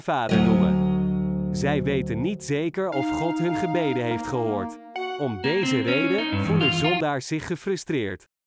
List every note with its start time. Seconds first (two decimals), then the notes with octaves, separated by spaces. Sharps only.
0.29 D2 F#3 D#5
2.92 D#4 F5
4.11 A#3
4.96 F#4 F#5
5.44 A#3
5.63 C4
5.88 C#4
6.18 D#4
6.32 G2
6.45 E2
6.61 F4
6.84 F4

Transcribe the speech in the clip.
Vader noemen. Zij weten niet zeker of God hun gebeden heeft gehoord. Om deze reden voelen zondaars zich gefrustreerd.